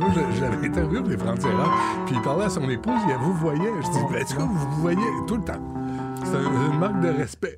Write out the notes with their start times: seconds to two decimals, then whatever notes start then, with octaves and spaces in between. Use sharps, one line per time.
0.01 F#2 A5
0.24 F#2
0.49 D3
0.72 G3
0.96 F#2
1.20 F#2
1.44 F#3 B5
1.65 C6
1.69 A2 B5
1.80 A#5
1.92 F#3
2.15 A2 B5
2.40 F#3
2.64 A2
2.88 G#3 A5
2.96 A#5
3.04 A5
3.11 D2
3.35 D2
3.60 G#3 B5
3.83 F3 A5
3.96 A#5
4.07 G#3
4.32 D2
4.55 D2
4.79 C3
4.97 C6
5.02 E3 B5
5.27 E3
5.51 C3
5.75 C3
5.98 C3
6.23 F#3
6.46 C3 B5
6.70 C3
6.94 C3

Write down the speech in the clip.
Moi, je, je l'avais interviewé pour les Frontières, puis il parlait à son épouse, il a vous voyait. Je dis, Bon, ben, est-ce que vous vous voyez tout le temps? C'est un- une marque de respect.